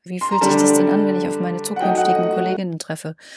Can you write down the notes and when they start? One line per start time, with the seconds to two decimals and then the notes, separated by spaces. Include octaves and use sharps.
0.21 C6
0.31 A#5
0.41 D3 G3 D4 A5
1.76 F#5
1.80 F#3 A3 D#4 G5
1.97 F#5
2.15 D#5
2.32 F#4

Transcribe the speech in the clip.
Wie fühlt sich das denn an, wenn ich auf meine zukünftigen Kolleginnen treffe?